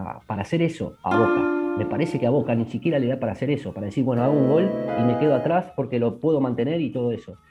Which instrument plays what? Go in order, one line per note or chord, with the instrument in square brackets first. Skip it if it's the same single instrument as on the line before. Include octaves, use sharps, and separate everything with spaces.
[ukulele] D4 F4
[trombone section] D2 C3 [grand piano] A3 B3 [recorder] E4 [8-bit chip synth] D#5
[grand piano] G#4 B4 F5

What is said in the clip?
para, hacer eso a Boca. Me parece que a Boca ni siquiera le da para hacer eso, para decir, bueno, hago un gol y me quedo atrás porque lo puedo mantener y todo eso.